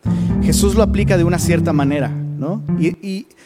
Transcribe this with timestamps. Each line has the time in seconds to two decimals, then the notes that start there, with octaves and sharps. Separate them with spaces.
0.06 A2 F3
0.30 D1 C2 G3 A#3
1.00 F#1 C#2
1.38 G2 E3
1.74 D3
2.69 F3